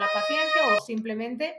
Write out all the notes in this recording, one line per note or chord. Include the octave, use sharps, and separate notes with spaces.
D#5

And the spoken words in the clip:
la paciencia o simplemente,